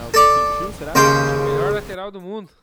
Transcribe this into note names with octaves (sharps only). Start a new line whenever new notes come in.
A4 D5
D#2 C#3 C5 G5